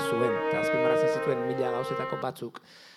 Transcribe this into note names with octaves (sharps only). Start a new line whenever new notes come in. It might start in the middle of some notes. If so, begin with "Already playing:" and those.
Already playing: C#4 A#4
D#4
A#4
C4 A#4